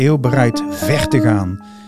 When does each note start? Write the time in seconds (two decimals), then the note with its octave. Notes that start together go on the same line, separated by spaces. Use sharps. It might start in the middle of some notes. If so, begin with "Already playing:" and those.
0.25 D4
0.54 D4
0.82 D#4
0.90 D4
0.98 D#4
1.11 D#4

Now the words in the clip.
eeuw bereid ver te gaan.